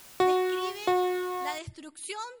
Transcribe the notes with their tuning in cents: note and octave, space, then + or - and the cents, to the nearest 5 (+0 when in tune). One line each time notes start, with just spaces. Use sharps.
F#4 -10
F#4 -35